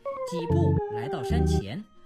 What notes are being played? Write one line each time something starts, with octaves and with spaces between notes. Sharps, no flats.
C#5
C5
B4
A#4
F#2 C#3 E3 A4
G#4
G4
D#2 D#3 F#3